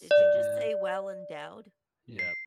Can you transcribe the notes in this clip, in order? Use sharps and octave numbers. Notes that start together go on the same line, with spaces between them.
D5
C7